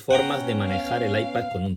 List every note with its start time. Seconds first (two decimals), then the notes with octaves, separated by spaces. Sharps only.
0.11 B3 C#4 F#5 G5 A#5
0.67 F5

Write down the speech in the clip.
formas de manejar el iPad con un